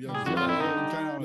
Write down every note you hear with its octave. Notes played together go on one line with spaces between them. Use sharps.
G3
G#4
F2 F#4
F4
C4
E4
D3 D#4
G3